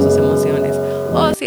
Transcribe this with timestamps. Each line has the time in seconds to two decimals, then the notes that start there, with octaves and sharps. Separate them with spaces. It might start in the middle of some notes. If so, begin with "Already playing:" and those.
Already playing: F#2 C#3 G#3 B3
1.09 E1 B2 G#3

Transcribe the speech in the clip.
sus emociones, o si